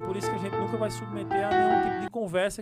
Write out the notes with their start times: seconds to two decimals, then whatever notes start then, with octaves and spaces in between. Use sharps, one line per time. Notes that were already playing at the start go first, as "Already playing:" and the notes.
Already playing: A#2 A4
0.23 A4
0.52 A#2 A4
1.12 A2
1.31 G4
1.51 F#4
1.70 A2 G4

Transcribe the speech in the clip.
por isso que a gente nunca vai submeter a nenhum tipo de conversa